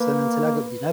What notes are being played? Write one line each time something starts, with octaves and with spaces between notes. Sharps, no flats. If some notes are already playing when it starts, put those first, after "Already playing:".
Already playing: A#3 B4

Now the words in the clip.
să ne înțeleagă bine,